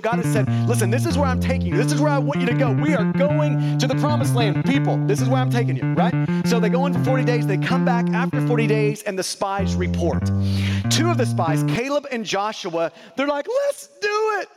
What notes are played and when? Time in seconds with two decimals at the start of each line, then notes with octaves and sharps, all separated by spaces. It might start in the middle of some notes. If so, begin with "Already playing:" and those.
0.12 F3
0.24 D3
0.36 C3
0.47 A#2
1.10 F2
1.72 D3
2.35 F3
2.50 D3
2.67 C3
2.77 D3
2.88 F3
2.99 F3
3.14 F3
3.30 D3
3.92 D3
4.09 A#2
4.20 D3
4.25 C3
4.40 D3
4.55 D3
4.64 F3
4.74 D3
5.18 C3
5.82 D3
5.97 F3
6.13 D3
6.28 F3
6.44 F3
6.96 C3
7.07 D3
7.70 F3
8.33 D3
9.59 F2
10.13 F2
10.22 G2
10.84 A#2
11.47 D3